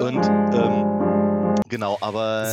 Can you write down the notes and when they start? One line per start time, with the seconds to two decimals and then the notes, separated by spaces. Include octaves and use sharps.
0.14 G2 F3 G#3
0.56 G2 F3 G#3
1.00 G2 F3 G#3
1.43 F3 G#3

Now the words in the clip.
Und ähm, genau, aber.